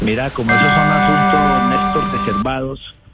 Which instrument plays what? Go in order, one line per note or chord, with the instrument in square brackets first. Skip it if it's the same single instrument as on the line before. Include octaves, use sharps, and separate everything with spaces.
[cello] G3 [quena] F#5 [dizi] D6 [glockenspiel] G6 C7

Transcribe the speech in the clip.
Mira, como esos son asuntos, Néstor, reservados,